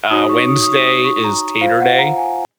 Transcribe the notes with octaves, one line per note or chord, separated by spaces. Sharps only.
D#4 F#4 C#5 D#6
C#6
D#6
D#6
C#6
D#6
C#6
A#5
F4 C5 F5
F#5
A#5
G#5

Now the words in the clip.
Uh, Wednesday is Tater Day.